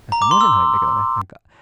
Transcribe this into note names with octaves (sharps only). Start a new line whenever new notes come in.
A#5
D6
C6
E6